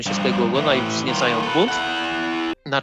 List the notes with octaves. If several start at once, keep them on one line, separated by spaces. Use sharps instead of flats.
G2 F3
A2 E3
D#3 F4
A4 B4
E4 F#5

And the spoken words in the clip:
się z tego ogona i wzniecają bunt. Na